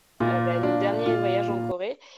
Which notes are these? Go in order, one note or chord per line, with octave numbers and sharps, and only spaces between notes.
A#2 F4
A#2 D4
A#2 F4
A#2